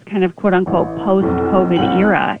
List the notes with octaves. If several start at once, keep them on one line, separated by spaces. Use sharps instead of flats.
A1 E3
F1 B1 F2 A2
C2 G#2 F#3 G5 F#7